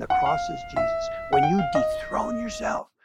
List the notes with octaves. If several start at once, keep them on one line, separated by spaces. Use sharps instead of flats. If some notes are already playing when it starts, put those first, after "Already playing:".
F#5
F5
E5
F#5
G5
F5
D#5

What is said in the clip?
the cross is Jesus. When you dethrone yourself